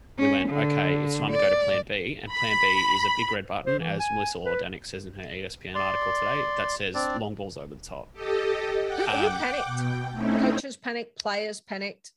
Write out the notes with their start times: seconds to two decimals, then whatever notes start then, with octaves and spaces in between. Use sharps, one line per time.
0.19 C#4
0.49 D3
1.31 D5
2.33 B5
3.66 C5
3.79 E3
3.99 G#5
4.45 B4
5.75 D5 C6
6.95 C4 D4 D5
8.12 G4 A4 D#5
8.83 F#5 G5 D6
9.65 B2 G5
10.11 A3 C4 C#4 D#4 E4